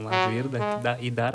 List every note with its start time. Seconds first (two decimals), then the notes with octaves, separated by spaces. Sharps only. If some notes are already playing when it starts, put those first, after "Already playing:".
0.10 F#3
0.59 G#3